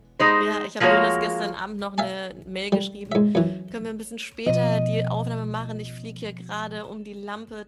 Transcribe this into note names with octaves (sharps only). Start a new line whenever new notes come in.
G#3 D#4 C5
F3 G#3 A#3 F#4 C#5
E5 F5 G#5 A5
G3
G#2 E5
F#2 E3
B2 F3 D#5